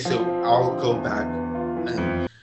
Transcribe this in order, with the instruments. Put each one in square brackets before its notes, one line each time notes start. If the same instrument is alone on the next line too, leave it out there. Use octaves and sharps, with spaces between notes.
[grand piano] F3
C4
G4
D3
E2
E2
B3
F4
E3
F2